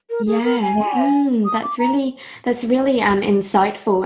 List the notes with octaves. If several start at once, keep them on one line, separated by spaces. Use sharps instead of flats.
A#4
G#4
A#4
G#5
D#6
D6
A#5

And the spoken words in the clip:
Yeah, yeah. Mm, that's really that's really um, insightful.